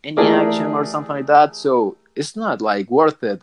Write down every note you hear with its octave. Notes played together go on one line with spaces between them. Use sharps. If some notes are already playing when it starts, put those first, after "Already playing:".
E3 A3 G4 G#4 A#4 D5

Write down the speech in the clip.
any action or something like that. So it's not like worth it.